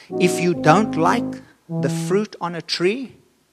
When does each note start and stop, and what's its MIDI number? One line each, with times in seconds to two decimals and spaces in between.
0.10 0.44 46
0.10 0.44 53
0.10 0.44 58
0.10 0.44 61
0.10 0.44 63
0.10 0.44 66
0.54 1.36 32
0.54 1.36 60
1.70 2.16 52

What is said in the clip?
if you don't like the fruit on a tree,